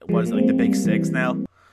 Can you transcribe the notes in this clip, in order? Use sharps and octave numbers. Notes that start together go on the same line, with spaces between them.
F3 G#3
A#3
G#3 C4
G3 A#3
E3 G3